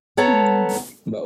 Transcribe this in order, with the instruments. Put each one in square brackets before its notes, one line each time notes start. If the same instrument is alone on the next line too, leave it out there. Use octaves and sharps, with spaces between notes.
[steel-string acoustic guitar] B3 A4 C#5 F#5 A5 A#5